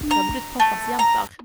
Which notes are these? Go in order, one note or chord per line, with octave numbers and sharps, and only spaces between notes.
A#5
A3
A#5